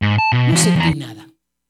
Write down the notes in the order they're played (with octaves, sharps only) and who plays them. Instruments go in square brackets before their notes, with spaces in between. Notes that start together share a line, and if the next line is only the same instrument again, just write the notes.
[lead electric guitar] G#2
A5
B2
E3 F#4
F3
E2 A#5